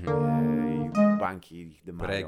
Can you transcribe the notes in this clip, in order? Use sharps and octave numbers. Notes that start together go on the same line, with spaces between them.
D3 A#3
G#3 D#5